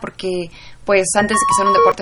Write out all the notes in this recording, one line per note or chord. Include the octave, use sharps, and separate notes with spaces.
A#6
C#6
B5
C#6
A#4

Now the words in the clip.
porque pues antes de que sea un deporte